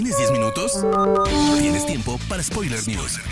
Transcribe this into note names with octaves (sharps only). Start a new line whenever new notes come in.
C#5
G3
D4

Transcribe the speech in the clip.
¿Tienes 10 minutos? Tienes tiempo para Spoiler News.